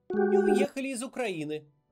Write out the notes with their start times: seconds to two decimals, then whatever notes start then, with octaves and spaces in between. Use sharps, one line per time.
0.10 F#4
0.13 G#3
0.17 G4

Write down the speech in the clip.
и уехали из Украины.